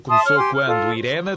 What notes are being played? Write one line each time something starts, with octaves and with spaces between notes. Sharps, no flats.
E5 A5 C6 D#6
C#5 F6
G4 G#5 C6
F6
F4 A4